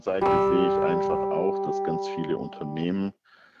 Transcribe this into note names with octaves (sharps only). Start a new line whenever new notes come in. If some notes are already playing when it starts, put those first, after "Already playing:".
G3 E6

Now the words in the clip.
Seite sehe ich einfach auch, dass ganz viele Unternehmen,